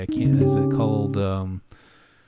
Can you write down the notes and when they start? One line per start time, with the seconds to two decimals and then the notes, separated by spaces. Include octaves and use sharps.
0.09 D#4
0.17 C4
0.25 C#3
0.33 C#4
0.41 G4